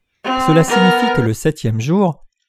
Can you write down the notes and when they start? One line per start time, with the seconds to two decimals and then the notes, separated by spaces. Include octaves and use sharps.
0.24 C4
0.67 B3 A#4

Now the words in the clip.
Cela signifie que le septième jour,